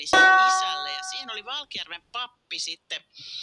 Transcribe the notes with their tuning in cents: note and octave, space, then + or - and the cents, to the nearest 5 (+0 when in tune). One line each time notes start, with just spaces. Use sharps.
F#4 +30